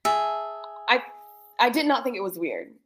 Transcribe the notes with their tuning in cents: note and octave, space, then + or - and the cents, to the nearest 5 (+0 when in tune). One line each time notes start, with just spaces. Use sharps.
G#4 +0 E5 -5 A5 +0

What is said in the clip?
I I did not think it was weird.